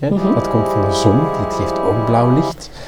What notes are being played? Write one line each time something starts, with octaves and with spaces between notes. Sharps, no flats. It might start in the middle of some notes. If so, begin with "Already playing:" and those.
F3 G3 G#3 E4 G4 G#4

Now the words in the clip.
Hè. Dat komt van de zon, dit geeft ook blauw licht.